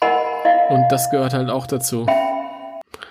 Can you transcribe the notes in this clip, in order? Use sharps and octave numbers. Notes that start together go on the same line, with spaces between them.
E4 A#4 D#5 F#5 G#5 B5
E4 D#5 F5
C#4 E5 G5 B5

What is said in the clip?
Und das gehört halt auch dazu.